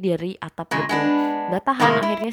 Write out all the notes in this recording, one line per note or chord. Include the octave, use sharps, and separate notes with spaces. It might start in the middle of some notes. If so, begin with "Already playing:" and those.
A#2 C#3 G#3
G#3 B3 D4
A2 C3 D#3 G#3 A#3 A#4
E4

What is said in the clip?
dari atap gedung. Gak tahan, akhirnya